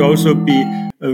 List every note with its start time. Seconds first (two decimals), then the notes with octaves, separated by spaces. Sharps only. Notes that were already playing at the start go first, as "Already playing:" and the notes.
Already playing: E3 G#3 E4 F#5
0.50 G5